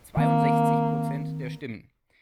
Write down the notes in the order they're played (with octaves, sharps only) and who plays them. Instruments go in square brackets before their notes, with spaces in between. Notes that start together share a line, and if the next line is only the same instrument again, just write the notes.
[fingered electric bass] D#3 C4 [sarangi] A#3